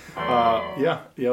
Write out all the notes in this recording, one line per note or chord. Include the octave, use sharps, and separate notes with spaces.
E2 F#3 A3 D5 B5 C6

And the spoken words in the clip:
Uh, yeah, yeah.